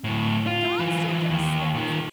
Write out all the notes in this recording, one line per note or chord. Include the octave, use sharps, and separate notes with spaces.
D2 A2
F4
E3 F3
D#2
A#2 D#3